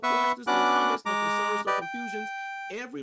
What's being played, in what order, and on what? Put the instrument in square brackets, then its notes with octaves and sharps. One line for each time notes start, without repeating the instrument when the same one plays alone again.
[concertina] B3 B4 E5 C#6
B3 C#4 D4 F#4 D6 F#6
G#3 A#5 D6
G4 B4 D5 D#5
G5